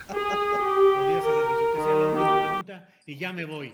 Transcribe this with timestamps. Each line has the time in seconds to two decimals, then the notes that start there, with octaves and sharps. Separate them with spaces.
0.14 G#4
0.61 G4
1.23 A#4
1.77 D#3
2.14 G4